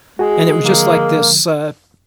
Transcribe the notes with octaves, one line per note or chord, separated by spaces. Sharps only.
G#3 F#4 G#4 G#5
D3 F3 A#3